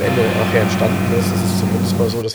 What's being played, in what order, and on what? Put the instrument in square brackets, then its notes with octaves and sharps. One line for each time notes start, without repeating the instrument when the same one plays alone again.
[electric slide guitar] G2 C3 F#3 F4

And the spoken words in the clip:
Ende nachher entstanden ist, ist es zumindest mal so, dass